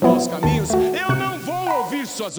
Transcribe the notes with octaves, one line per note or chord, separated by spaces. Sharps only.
F3 F#3 B3 E4
D#2 D#3 A5
A3 F#4
C3 F#6 C#7
F#5 A#5 B5